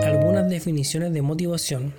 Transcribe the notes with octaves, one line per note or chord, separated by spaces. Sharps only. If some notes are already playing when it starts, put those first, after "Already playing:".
Already playing: G#2 D#5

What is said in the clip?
Algunas definiciones de motivación.